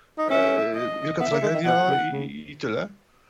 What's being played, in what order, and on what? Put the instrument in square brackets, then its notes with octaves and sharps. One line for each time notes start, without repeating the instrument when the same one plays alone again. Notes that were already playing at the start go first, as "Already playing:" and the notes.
[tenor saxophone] D#4
[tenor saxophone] C#4 [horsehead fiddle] E5
[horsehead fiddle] D#5
[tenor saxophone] B3 [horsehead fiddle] E5
[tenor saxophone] A#3
G#3
D#3
[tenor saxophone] B2 [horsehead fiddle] F#5
[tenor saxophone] C#3
C#3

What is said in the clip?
e, wielka tragedia i, i tyle.